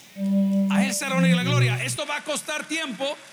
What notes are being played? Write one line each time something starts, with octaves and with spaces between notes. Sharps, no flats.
G3
F3
B2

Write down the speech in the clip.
A Él será honor la gloria. Esto va a costar tiempo